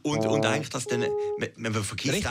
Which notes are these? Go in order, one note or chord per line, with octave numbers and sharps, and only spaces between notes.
A2
G#4